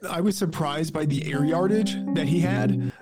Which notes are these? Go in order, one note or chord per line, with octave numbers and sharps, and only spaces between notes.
G3
E4
D#3
C4
G3
C#4
B2